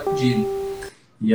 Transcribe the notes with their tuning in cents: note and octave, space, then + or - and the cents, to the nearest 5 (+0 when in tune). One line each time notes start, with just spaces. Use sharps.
G4 +0